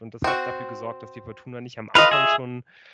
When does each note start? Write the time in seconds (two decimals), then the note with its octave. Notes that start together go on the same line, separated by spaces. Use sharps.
0.24 C4 F#4
1.95 F4 A4 B4 D#5 F5
2.11 G#4 E5